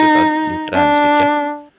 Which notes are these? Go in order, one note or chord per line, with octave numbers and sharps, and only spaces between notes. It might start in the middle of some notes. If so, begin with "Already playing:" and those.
Already playing: D#4
D4